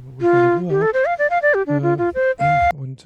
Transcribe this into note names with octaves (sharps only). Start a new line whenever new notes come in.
F4
G4
A4
C5
F5
D5
F5
D5
G4
D4
F4
F4
C5
F5